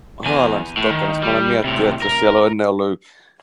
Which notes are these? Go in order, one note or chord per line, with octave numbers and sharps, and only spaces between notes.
E2 G#5
A2
D#3
G3
A2 C3
A#4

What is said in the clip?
Haaland tokana. Mä olen miettinyt, että jos siellä on ennen ollut